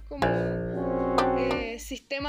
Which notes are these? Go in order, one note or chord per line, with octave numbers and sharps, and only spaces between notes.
A#1 E3
C4 C#4 F#4
D4 G4
D4